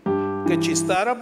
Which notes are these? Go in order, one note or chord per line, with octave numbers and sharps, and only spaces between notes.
G2 G4
E3